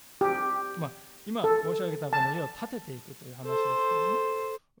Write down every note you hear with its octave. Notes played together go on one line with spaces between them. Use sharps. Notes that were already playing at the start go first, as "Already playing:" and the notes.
G4
A4
A5
A4 C5